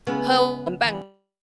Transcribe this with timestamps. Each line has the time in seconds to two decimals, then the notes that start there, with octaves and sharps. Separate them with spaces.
0.07 C#3 G#3 B3 C#4 E4
0.82 E3 B3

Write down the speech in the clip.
喝完半